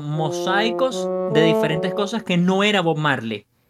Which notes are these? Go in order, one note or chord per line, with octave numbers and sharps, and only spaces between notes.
F3
F#3
A3
F#3